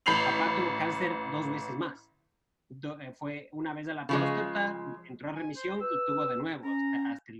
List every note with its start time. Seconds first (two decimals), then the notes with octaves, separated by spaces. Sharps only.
0.06 A1 B5 G6 C7 F7 F#7
4.09 C#3 F3 G#3
5.35 G#5
5.56 C5
5.81 B4 E6
6.63 C#4 A#5